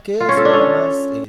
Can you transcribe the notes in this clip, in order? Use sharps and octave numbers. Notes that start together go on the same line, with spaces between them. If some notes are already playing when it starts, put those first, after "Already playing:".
F4
C#4
A4
D4
C#4